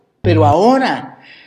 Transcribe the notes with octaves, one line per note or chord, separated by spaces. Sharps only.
G#2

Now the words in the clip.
Pero ahora,